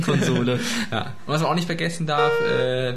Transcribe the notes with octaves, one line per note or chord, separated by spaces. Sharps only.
A#4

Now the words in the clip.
Konsole. Ja. Und was man auch nicht vergessen darf, äh,